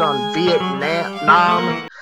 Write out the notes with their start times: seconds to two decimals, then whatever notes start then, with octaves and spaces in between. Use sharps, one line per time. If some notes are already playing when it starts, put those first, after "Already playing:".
Already playing: G#3 G#5
0.47 G3
0.60 F#3
0.74 G3
0.81 G5
1.14 F5
1.28 G#3
1.36 G3
1.48 A3 F#5
1.58 A#3
1.70 E3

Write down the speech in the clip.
on Vietnam,